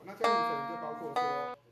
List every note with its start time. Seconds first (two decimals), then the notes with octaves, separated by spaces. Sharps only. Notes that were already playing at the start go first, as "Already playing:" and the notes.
0.24 A#3
1.16 B3